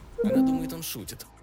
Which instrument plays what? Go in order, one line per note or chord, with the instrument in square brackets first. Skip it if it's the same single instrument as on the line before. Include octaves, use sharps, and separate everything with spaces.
[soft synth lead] A#4
G#3
C5
C4